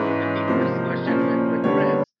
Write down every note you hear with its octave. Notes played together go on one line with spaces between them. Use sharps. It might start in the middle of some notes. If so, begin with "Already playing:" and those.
Already playing: G#2 E3 G#3 C#4 B4
C3 F3 A#3 C5
A#2 F3 A#3 C#4
D3 G3 B3 C#5